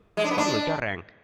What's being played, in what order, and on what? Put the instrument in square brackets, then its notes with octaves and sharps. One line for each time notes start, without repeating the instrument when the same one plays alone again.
[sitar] G#3
D4
B3
D4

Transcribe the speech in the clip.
Có người cho rằng